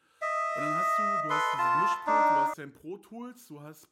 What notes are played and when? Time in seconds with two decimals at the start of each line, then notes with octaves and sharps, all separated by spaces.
0.22 D#5 E5
1.30 A4 B4 C6
1.58 F4 A5
2.07 D4 D#4